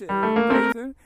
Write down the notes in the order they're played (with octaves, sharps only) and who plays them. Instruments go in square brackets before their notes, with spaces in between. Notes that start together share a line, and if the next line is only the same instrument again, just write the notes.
[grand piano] G3
A3
A#3
[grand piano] A3 C4 [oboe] A#4